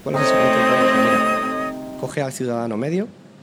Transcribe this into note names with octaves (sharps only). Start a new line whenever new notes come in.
C3 A3 C4 D#4 C#5 D#5 D#6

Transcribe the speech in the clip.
¿cuál es el secreto del poder? Dice, mira, coge al ciudadano medio,